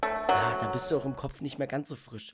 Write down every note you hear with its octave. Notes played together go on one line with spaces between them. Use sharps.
A3
F#3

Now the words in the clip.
ja, dann bist du auch im Kopf nicht mehr ganz so frisch.